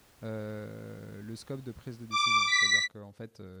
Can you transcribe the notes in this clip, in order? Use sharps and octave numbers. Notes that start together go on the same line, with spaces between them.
D6
B6